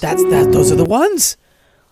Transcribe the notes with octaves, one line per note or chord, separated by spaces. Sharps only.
F#3 F#4
A1
A1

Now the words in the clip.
That's that. Those are the ones.